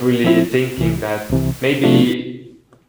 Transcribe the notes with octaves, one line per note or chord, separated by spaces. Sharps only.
F3 C4 E4
C2 C3 E3
C2 C3 E3
C3 F3 A3 D4 F4